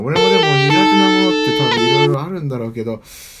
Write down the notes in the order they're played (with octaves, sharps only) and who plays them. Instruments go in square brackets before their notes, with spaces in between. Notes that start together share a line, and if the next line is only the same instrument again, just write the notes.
[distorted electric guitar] A4 [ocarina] A#4
[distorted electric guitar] G4
[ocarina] D#4 [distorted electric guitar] A4
[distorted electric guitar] A#4
[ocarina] F4 [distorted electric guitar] A4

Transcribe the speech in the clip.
俺もでも苦手なものって多分いろいろあるんだろうけど、